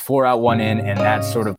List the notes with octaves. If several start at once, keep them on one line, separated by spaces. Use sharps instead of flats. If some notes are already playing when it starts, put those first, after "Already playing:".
G#2 C3 F5
C#4 D#5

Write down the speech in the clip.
four out one in, and that's sort of